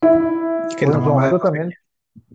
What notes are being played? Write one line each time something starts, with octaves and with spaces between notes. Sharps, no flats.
E4